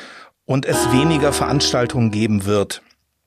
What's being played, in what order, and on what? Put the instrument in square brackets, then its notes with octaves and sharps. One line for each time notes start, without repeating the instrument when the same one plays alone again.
[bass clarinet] D#2 [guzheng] B3 D#4 [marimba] F4 D#5 G6 [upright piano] G#5 D#6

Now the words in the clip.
und es weniger Veranstaltungen geben wird.